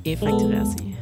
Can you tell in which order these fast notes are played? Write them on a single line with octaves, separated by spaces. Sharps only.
G#3 A4 B3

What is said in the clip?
e-facturatie.